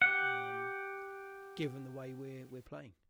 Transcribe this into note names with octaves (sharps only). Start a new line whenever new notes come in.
G4 F#5